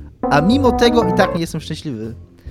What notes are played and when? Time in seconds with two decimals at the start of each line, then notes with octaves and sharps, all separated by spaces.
0.23 F1 B3 C4
0.52 F#2
0.66 C#2 B3
0.85 B3 D#4
1.02 B2 F#3 A4
1.20 C5 C#5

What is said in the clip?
a mimo tego i tak nie jestem szczęśliwy.